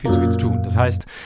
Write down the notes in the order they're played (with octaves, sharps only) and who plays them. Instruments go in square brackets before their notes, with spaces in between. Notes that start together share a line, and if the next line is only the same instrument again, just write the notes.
[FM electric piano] F#2 A#2 A#3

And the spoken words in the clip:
viel zu viel zu tun. Das heißt,